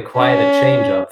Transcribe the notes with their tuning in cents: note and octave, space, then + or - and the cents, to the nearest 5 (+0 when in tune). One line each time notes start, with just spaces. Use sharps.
C#4 +30